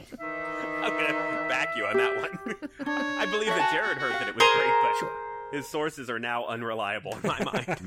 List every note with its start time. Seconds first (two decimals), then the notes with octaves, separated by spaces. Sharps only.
0.20 D#3 E3 D#4 E5
1.94 G4
2.86 D4 C#5
3.47 F#4 A4 C#5 E5
3.59 F#4 G#5 A5
3.81 F#4
3.98 F#4
4.10 G4 F5
4.40 G#4 A#4 C5 A#5